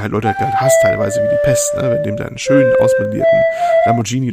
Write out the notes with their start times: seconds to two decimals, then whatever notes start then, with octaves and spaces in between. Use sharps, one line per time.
0.24 G5
0.62 E5
0.99 D5
2.46 C5
3.20 E5
3.57 F5
3.68 E5
3.79 F5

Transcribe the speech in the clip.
halt Leute halt gehasst, teilweise wie die Pest, ne? wenn dem da einen schönen ausmodellierten Lamborghini